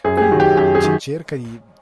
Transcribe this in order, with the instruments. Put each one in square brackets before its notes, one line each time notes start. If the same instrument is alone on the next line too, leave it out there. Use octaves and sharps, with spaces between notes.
[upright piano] F#2 G#4
G#4
G4
D#3 F#3
G4
F#2 G4
G#4
D#3 F#3